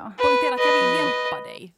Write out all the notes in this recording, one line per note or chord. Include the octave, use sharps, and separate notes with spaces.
B4
B4 D#5